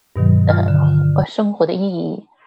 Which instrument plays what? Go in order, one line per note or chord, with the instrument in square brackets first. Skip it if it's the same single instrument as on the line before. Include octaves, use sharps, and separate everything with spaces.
[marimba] G2 B2 D#3 F#3
F4 F6
D3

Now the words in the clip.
呃呃生活的意义。